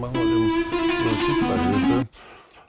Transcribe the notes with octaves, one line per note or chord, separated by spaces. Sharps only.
E4
F4
E4
F4
E4
D4
F4
E4
B3
B3
C4
C#4